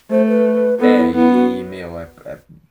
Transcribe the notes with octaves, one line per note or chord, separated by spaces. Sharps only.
A3 C5
B4
B3 A4
E4
B3 E4
F#4